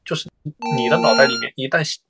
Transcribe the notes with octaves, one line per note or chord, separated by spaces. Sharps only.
A#3 G5 A5
F6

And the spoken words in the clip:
就是你的脑袋里面一旦